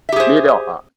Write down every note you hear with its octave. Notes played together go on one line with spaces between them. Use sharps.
G4 G#4 C5 E5